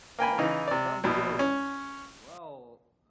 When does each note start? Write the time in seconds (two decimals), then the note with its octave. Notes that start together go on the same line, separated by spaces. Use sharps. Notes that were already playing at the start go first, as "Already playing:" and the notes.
0.19 A#3 G5 G#5 B5
0.38 C#3 E3 D#4
0.68 C3 D5
1.04 A#1 B2
1.39 C#4